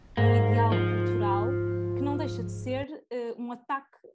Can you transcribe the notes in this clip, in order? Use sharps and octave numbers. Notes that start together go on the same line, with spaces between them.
G#2 A#3
F3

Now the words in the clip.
de, um ideal cultural, que não deixa de ser um ataque